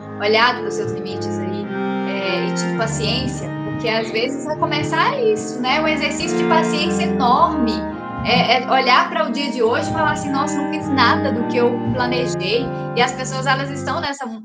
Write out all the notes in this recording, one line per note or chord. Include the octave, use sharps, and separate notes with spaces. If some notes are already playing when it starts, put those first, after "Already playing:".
Already playing: G#2 D#3 G#3 C4
D3 F3 G#3
G#2 F3 G#3
C3 G3 C4 G4 A#4
F3 C4 F4 A#4
D#2 D3 G3 D4
D3 G#3 D#4 A#4 D#5
F2 C3 D#3 A#3
F2 D3 G#3 D#4
D2 C3 D#3
D#2 D#3 G#3
D3 F3 A#3 F4
F2 D3 G3
D#2 D#3 G#3 D#4
A#2 G#3 C4 F4
G3 C4 F4
G3 A#3 D#4
G#2 F3 G#3 D#4 G4
D#3 G3 D4
G2 D#3 G#3
A#2 G3 D4
F2 D3 F3 G#3
D3 G3 C4 F4
D2 D3 G3
G2 F3 C4